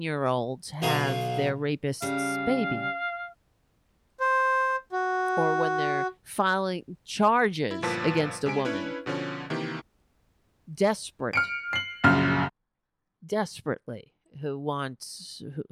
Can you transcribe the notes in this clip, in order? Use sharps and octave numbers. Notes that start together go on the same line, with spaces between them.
B1 B2 F#3 F4 D#6
C#3 G3 F5
C5
F#4
E4
G1 A#2 F3 B4 A5 B6
C3 G#3 G#5 D7
C#4 D4 E4 B4 C#5
B2 D3 F3 C#4
C3 D#3 E3 A#3 G4
F6 C#7 D7
C7 F#7
A#1 F#2 C#3 F6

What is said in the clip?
year olds have their rapist's baby. Or when they're filing charges against a woman. Desperate. Desperately who wants